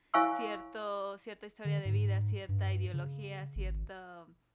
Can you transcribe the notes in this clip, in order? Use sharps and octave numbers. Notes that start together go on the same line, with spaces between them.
E4 C#5 F5 G#5 C#6 E6
D3
G#2
G2
C#3
G#1